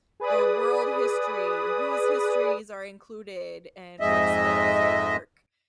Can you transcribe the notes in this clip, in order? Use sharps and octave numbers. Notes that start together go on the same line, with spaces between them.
G#4 B4 D5 D#6
F2 G#2 G#3 D#5 E5